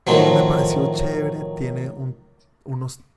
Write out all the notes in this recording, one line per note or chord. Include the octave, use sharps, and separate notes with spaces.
A2 D#3 F3 F#3